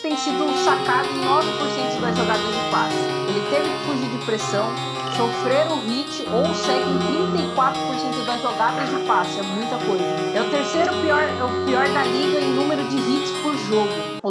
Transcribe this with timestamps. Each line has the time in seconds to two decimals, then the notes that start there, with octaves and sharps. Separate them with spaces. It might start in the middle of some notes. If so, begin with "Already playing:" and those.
Already playing: A#4
0.11 C4
0.30 F#3
0.48 C4
0.56 F#4
0.66 C#3 G#4
0.85 C#3 F#4
1.04 C#3 F4
1.15 F4
1.22 C#3 F#4
1.41 G#3 A#4
1.60 G#3
1.78 D#3
1.97 F2
2.16 G#3 C5
2.34 G#3 A#4
2.53 D#3 C5
2.71 D#3 A#4
2.90 C#3 F#4
3.09 C#3
3.28 G#3
3.46 C#3
3.54 F#4
3.64 C#3 F4
3.84 C#3
4.02 C#3
4.21 C#4
4.40 C3 F4
4.58 C3
4.77 C#4
4.95 C3
5.14 F#3 F#4
5.33 C3
5.51 C#4
5.70 C#4
5.88 D#4
6.07 D#4
6.26 F2
6.45 G#3
6.63 G#3 F#4
6.82 F2
7.01 G#3
7.19 F2
7.38 A#3
7.56 D#3
7.75 D#3 C#5
7.94 D#3
8.12 D#4 C#5
8.20 D#5
8.28 A#3 C#5
8.50 D#3
8.69 D#3
8.87 F#3
9.06 D#3
9.24 C#4
9.43 C#4
9.62 D#3
9.80 F#3
9.99 D#3
10.18 F#3
10.36 G#3
10.55 G#3
10.74 F#2
10.92 G#3
11.11 F#2
11.29 F#2
11.48 F#2
11.67 G#3
11.85 C#3 G#4
12.04 F#3 F4
12.23 F#3 F#4
12.41 C#3 G#4
12.60 C#3 F#5
12.79 C#3
12.97 F#3 C#6
13.16 C#4
13.34 D#4 C6
13.54 C#3
13.72 G#3
13.91 D#4